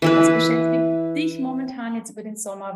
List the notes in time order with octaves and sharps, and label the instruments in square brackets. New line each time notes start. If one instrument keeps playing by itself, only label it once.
[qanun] E3 E4 B4